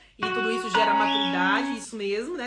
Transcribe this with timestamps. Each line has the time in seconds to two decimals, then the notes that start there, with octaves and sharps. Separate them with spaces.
0.23 F#4
0.74 C#4 A#5 B5 F#6